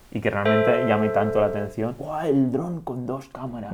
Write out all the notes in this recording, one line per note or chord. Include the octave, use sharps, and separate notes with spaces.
A4 C5 E5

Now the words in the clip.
Y que realmente llame tanto la atención. ¡Wow! El dron con dos cámaras.